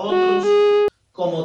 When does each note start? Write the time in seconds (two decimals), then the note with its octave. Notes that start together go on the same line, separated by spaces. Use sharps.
0.11 F#4
0.46 G#4